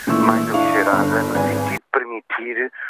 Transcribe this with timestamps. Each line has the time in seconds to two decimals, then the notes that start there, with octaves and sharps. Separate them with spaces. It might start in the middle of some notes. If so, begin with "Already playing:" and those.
0.07 A#2 E3 A3 E4 C#6 E6
0.54 D4 E4 F5 C#6
0.92 G1
1.35 G#1 B4 G#5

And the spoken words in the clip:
mais aligerada no sentido de permitir